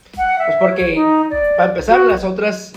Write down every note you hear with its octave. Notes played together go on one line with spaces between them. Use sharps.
F#5
E5
C#5
D#4
D5
F#4